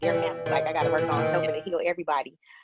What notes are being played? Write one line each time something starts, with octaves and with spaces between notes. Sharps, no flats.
G3
E3
D#3
E3
E3
E3
D#3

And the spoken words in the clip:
their families. Like I gotta work on helping to heal everybody.